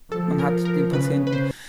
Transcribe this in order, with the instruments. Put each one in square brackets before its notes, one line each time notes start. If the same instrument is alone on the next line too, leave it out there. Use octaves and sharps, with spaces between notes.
[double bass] F3 [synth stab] A4
[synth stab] A#4
A#4
[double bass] C#3 [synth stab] B4
[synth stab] B4
C5